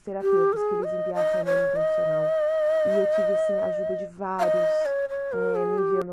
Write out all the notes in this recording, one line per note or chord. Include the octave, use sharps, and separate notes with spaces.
G4
A#4
G#4
D#5
D#5
C#5
D#5
F5
D#5
C#5
C#5
A#4
G#4
G4